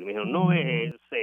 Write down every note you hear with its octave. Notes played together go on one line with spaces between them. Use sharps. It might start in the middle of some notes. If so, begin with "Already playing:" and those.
F#3
E3
D#3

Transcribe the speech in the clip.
Me dijeron, no, eh,